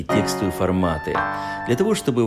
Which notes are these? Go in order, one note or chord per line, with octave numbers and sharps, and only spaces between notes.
C#3 F#3 D#5 C7
A5
G2 D3 C#6 G6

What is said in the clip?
и текстовые форматы. Для того, чтобы